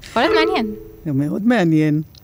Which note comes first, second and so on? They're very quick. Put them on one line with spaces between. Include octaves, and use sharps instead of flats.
E4 A4 G#4